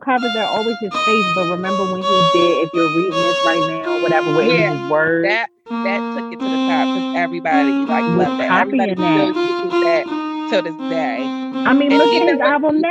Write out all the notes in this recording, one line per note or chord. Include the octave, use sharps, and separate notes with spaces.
F5
D#5
C#5
C#5
D#5
C#5
F4
A#3
C4
C#4
A#3
C4
D#4
F4
F4
D#4
C4
C4
C4
A#4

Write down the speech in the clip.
covers. They're always his face, but remember when he did? If you're reading this right now, whatever, where yeah, it was his words. That that took it to the top because everybody like loved that. Everybody that. still uses that till this day. I mean, and look at his album now.